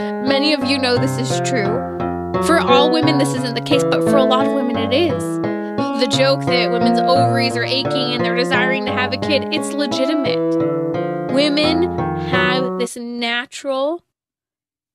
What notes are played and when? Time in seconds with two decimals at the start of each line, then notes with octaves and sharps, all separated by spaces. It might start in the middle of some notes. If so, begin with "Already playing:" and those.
Already playing: G#3
0.27 C#4
0.61 G2
0.96 C3
1.30 F3
1.65 F2
2.00 F2
2.34 F#3
2.68 B3
3.02 C#3
3.37 C#3
3.71 E3
4.07 A3
4.41 C#4
4.74 G2
5.09 E3
5.44 G#3
5.78 C#4
6.13 C#3
6.47 F3
6.81 A#3
7.16 A#2
7.50 A#2
7.85 D3
8.19 F3
8.54 G#3
8.87 G2
9.22 G#3
9.57 C#4
9.91 E4
10.26 E3
10.60 D3
10.94 F3
11.29 G#3
11.64 F2
11.98 D#3
12.33 F#3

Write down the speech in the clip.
Many of you know this is true. For all women, this isn't the case, but for a lot of women, it is. The joke that women's ovaries are aching and they're desiring to have a kid, it's legitimate. Women have this natural